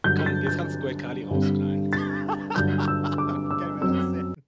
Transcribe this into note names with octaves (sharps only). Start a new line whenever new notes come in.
G2 D3 F#3 G6
A6
G6
G2 D3 G3 C4
A6
G2 D3 F#3 G6
E6
D6
E6
F#2 F#3 C4 E6